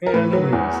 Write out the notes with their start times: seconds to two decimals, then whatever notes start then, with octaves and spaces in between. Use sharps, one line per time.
0.06 A#4
0.13 A2 B4
0.33 F#3
0.53 E2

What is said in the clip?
yeah, nobody wants